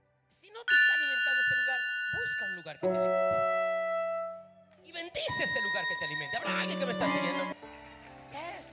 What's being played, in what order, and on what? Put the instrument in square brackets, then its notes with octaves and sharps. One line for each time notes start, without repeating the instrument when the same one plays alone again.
[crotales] F#6 A6 F7
[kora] F#3 [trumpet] E5
[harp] B5 [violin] A#6
[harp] F#3 E4 [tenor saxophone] D5
[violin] C#4 C6 [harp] D4 D#5 B5